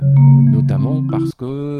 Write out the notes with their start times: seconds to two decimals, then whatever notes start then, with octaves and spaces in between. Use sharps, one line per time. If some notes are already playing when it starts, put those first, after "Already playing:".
Already playing: C#3 F#3
0.17 A#3
0.47 E3
0.78 C4
1.09 E4